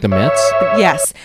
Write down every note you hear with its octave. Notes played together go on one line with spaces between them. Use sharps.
C#5 E5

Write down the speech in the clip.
the mitts. Yes,